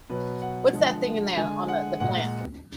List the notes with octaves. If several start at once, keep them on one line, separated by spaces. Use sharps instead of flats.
B2 F#3 B4
F#5
D3 F3 G#3
D3 G#3 G#5
F#5
A#2 G#3 F#5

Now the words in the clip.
what's that thing in there on the, the plant?